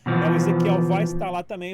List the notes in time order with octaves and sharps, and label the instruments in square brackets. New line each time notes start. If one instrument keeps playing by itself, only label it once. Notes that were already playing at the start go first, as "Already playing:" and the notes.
[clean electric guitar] B2 E3 F3